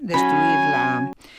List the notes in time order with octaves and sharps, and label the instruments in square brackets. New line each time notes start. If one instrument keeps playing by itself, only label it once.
[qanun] F#3 C#4 [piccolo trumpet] G#5 [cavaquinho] B5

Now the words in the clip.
destruir la